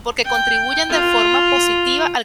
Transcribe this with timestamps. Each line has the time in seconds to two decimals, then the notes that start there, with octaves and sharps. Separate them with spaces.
0.25 G5
0.89 F4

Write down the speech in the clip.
porque contribuyen de forma positiva al